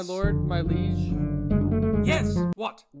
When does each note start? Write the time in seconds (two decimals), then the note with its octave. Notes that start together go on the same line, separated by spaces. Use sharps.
0.23 F#1 F2 D3
0.65 F#1 F#2 D3 F3
1.07 F#1 F#2 D3
1.50 F#1 F#2 D3 G#3
1.61 D4
1.71 A3
1.82 A3
1.93 F#1 F#2 D3 G#3
2.07 F#3
2.20 G#3
2.36 F3